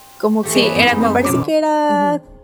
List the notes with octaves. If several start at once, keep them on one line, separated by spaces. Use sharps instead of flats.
E3 A3 G4
G#4 B4
F#2 G3 B3 C4 D#4
B2 C#4 D6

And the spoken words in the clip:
como que. Sí, era Me parece que era.